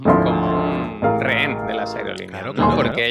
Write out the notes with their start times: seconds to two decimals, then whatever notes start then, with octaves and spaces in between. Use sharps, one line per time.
0.05 G#1 D2 D3 F3 E4 C6
1.02 A1 G#4 A#4 F5
2.58 E1 D#2 G#5 C6